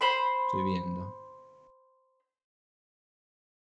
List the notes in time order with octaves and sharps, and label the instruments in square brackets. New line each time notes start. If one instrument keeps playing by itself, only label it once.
[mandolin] C5 B5 C6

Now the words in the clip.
Estoy viendo.